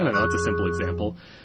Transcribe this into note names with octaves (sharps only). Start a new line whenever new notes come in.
F2 G#4 C#6 F#6